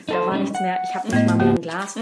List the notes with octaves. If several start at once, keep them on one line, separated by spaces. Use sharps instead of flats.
D#4 A4 C5
G3 C#4 D#4
F#5
A2 B3 D#5
C#2 G#2 A#3 F#4 G4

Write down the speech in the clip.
Da war nichts mehr, ich habe nicht mal mehr ein Glas mhm.